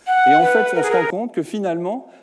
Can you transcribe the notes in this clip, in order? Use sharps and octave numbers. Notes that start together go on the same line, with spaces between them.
F#5
B4
A#4
G#4
A#4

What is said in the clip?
Et en fait, on se rend compte que finalement,